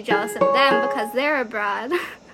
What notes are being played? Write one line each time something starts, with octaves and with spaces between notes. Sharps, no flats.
G#4
C#5
G#4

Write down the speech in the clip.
jealous of them because they're abroad.